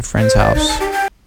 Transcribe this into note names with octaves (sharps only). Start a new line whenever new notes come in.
C5
D5
D#4
A5
G4
G5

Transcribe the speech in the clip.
friend's house,